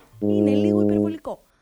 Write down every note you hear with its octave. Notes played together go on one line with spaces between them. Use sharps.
G#2